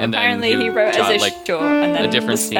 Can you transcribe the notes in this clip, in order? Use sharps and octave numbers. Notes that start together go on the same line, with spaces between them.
F#4
F4
D4
A3